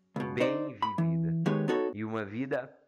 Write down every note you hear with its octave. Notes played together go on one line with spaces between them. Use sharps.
C#2 B2
D#4 C5 D5
B5
E3
D#3 G#3 B3 G4 C#5
B3 D#4 F#4 A4 C#5